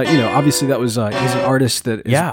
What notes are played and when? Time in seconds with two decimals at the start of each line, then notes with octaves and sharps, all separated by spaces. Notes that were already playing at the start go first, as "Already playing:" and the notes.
0.05 D4 F4 B4
1.12 B2 F#3 C4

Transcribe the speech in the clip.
you know, obviously that was uh, he's an artist that has Yeah.